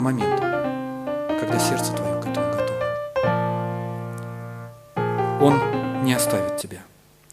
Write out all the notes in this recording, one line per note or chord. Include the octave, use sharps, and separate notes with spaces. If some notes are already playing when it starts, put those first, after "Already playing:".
Already playing: C3 D#3
G#4
G4
F4
D4
C4
D4
D#4
A#2 F4
F3 D#4
F4
D#4
D4
D4
C4
D4
C5
D5
C5
A#2 F3 D5
A#2 F3 G#4
G4
G4
A#4
G#4
C4
C4
C4
D4
D4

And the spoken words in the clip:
момент, когда сердце твое к этому готово. Он не оставит тебя